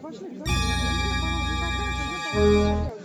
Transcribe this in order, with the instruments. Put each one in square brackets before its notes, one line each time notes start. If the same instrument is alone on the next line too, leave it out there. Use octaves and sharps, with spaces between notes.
[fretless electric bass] B1 F2 B2 [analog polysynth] G#5 D6 A#6
[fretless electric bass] D#1 B2 [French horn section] G#3